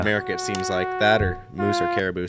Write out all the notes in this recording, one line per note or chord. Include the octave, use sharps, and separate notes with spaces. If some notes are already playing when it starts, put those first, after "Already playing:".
F#4
F4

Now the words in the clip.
America, it seems like that, or moose or caribou.